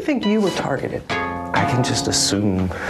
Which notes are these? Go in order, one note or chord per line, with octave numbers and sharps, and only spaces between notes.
B5
B5
F2 F3 G#4 C#5
C#3 F3 B3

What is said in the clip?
think you were targeted? I can just assume,